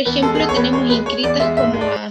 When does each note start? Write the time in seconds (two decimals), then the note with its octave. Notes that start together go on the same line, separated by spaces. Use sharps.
0.05 E2 B4
0.22 G#3 A4
0.35 G#4
0.39 B3 A4
0.49 C#5
0.56 E2 B4
0.73 G#3 C#5
0.89 G#3 B4
1.06 G#3 C#5
1.23 E2 D5
1.40 G#3 E5
1.57 G#2 E5
1.73 G#3
1.81 D5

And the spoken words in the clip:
ejemplo, tenemos inscritas como a